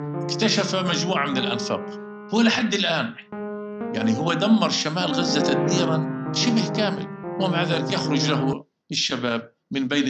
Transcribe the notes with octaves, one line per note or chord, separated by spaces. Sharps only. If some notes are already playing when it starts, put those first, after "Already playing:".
Already playing: D3
F3
G#3
G3
G#3
G#3
A#3
C4
C4
D4
C4
A#3
G#3
F3
D#3
D3
C3
D#3
G3
G#3
G3
F3
D#3
D#3
C3
C3
D#3
D3